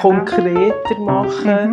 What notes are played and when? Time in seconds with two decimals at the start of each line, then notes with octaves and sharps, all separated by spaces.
0.12 G4
0.32 F4
0.55 A4
0.70 C#5
0.85 A#5
1.08 C3
1.23 G4